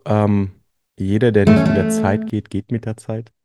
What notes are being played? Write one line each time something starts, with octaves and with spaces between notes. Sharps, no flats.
A3
C#4
A3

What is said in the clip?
Ähm, jeder, der nicht mit der Zeit geht, geht mit der Zeit?